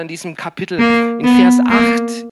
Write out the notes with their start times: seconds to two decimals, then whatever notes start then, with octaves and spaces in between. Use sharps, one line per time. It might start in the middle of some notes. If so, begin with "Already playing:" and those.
0.79 A#3
1.24 B3
1.70 A#3